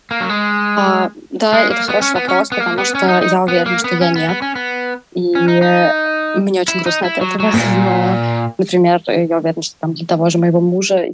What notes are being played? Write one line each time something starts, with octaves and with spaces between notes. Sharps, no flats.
A#3
F#3
G#3
G#3
A#3
B3
C#4
B3
C#4
B3
A#3
B3
C#4
D#4
D#4
B3
A#3
B3
C#4
B3
B3
C#4
B3
C#4
D#4
D#4
E4
D#4
E4
F#3
F#3
G#2
A#2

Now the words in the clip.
А, да, это хороший вопрос, потому что я уверена, что я нет. И мне очень грустно от этого, но, например, я уверена, что там для того же моего мужа